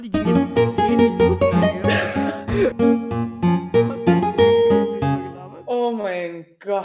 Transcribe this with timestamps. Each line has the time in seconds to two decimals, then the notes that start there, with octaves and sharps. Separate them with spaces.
0.14 D#4
0.25 F3 A#3
0.35 C#4
0.56 A#2 A#4
0.78 G#4
0.88 A#3 C#4
0.99 A#4
1.20 F2 A#4
1.41 C#5
1.52 F3 G#3 C#4
1.62 D#5
1.84 G#2 C#5
2.15 G#3 C#4
2.48 A#2
2.79 A#3 C#4
3.11 A#2
3.43 F3 C#4
3.74 A#2 A#4
4.07 F3 C#4 F4
4.22 G#4
4.38 G#2 A#4
4.70 G#3 C#4
5.02 C#3